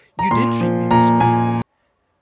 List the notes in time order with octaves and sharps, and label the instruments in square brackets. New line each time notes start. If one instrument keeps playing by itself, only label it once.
[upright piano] A#5
A#2 C6
F3
A#2 A#5
A#2 G#5